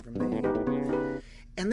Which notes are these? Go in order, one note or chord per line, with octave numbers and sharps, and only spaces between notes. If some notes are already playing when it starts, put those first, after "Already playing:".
G2
G#2 B3
A2
G#2 D#4 G4 B4
A2
C#3 B3
D#4 G4 B4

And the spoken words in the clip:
from me. And